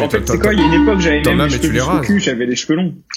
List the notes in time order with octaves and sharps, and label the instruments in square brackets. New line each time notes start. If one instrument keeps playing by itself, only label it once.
[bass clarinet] C#2
[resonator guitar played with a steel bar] D4 A#5